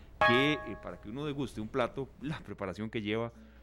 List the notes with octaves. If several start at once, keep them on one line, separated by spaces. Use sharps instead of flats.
D#5 G#5 C#6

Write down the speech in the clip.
que eh, para que uno deguste un plato, la preparación que lleva